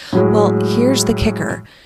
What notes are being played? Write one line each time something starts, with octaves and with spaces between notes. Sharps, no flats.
A2 F#3 G#3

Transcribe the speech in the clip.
Well, here's the kicker.